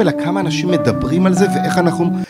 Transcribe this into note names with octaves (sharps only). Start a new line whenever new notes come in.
D4
D#3
D5
C3
F#3
F#5
E4
F#3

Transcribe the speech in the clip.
אלא כמה אנשים מדברים על זה, ואיך אנחנו